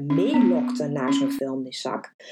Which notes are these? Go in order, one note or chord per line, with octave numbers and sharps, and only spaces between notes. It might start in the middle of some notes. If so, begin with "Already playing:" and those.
C#4
B3
C#4